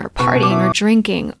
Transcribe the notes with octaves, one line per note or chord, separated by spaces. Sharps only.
B2 C#6
B2
D6
E4